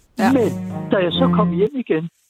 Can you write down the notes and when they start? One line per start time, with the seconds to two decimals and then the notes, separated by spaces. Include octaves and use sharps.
0.24 G#2 D#3 F#3
0.68 G#2 D#3
1.10 F2 D3 F3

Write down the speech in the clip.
Ja. Men da jeg så kom hjem igen,